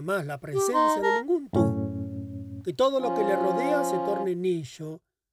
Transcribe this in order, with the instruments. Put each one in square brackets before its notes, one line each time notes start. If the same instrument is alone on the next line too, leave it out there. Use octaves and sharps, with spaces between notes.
[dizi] G4
[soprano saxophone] D#4 [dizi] C6
[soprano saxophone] A#4 [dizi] A5
[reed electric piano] F#2 A2 C#4
[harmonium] F3 C#4 F4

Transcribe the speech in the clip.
más la presencia de ningún tú, que todo lo que le rodea se torne en ello